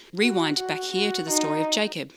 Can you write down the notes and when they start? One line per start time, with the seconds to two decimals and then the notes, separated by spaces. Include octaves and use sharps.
0.19 F#4
0.56 F#4
0.93 F#4
1.30 D#4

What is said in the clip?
Rewind back here to the story of Jacob.